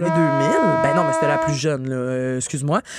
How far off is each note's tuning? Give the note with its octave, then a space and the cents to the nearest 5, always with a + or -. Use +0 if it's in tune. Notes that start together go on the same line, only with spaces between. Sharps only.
E4 -35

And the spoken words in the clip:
là. 2000. Ben non, mais c'était la plus jeune, là. Euh, excuse-moi.